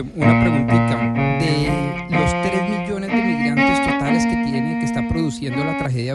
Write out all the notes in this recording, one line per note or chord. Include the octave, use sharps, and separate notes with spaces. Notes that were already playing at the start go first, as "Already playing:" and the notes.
A#2
A#2
C#3
F3
F3
A#3
C#4
A#3
A#3
C#4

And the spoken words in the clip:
una preguntita. De los 3 millones de migrantes totales que tiene, que está produciendo la tragedia